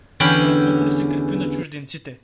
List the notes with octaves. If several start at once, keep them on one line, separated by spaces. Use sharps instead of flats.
E2 D3 C#4 G4 G5 B5